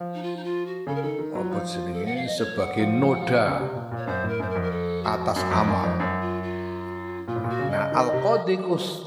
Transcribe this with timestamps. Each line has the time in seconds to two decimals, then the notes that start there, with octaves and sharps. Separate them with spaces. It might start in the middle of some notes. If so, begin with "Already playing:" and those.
Already playing: F3
0.14 D#4
0.23 F4
0.36 D#4
0.44 F4
0.66 F#4
0.87 C#3 A4
0.95 A#4
1.02 D#3 A4
1.19 D#3
1.35 F#3 F4
1.51 F3 D#4
1.72 F4
1.93 A4
2.06 F#5
2.16 F5
2.27 D#5
2.37 C#5
2.59 F#5
2.79 F3
3.01 F3
3.22 F3
3.44 C#3
3.60 C3
3.75 A#2
3.92 A#2
3.97 C#5
4.07 F#2 C5
4.24 A2 A#4
4.40 F#2 C5
4.50 A#4
4.55 F2
4.62 A#4
4.71 A4
5.03 F#4
5.35 F#2 F#4
5.51 F2
5.67 F#2
5.78 D#4
5.83 F2
5.99 F#2 D#4
6.21 F4
6.43 F4
7.28 A#2 F4
7.36 A2
7.44 A#2 F#4
7.59 C#3
7.70 D#5
7.92 D#3
8.13 C3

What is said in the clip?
apa jenenge sebagai noda atas amal. Nah, al-qadikus